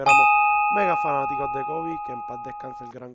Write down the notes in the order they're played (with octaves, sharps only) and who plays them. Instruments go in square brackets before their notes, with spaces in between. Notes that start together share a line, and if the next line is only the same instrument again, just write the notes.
[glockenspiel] G#5 D#6 D#7 E7